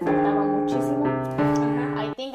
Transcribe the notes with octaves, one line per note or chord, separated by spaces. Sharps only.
F3
D#3 D4 G#4 C5 G5
C3
C3
D3 D4 G#4 D5